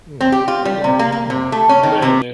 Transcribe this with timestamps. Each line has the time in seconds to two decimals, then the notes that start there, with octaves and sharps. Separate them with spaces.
0.20 C4
0.32 G4
0.48 F4
0.65 G3
0.84 C3
0.99 A#3
1.12 A#3
1.30 C3
1.52 A3
1.69 C#4
1.83 D#3
2.02 C3